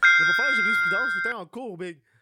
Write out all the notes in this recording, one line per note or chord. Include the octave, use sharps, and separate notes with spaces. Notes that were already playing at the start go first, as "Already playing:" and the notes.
F6 G6 C7